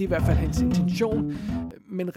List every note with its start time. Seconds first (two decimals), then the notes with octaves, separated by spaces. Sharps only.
0.06 G#1
0.19 D#1
0.31 C#2
0.45 D#2
0.56 B3
0.71 F3
0.91 D3
1.11 D3
1.34 G#3
1.48 E2